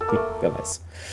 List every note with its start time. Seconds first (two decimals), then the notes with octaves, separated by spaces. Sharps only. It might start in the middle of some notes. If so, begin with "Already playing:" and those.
0.01 A4
0.08 A#3
0.16 A3